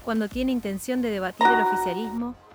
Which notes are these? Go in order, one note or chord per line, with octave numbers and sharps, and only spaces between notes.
F#4 A#5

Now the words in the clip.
cuando tiene intención de debatir el oficialismo,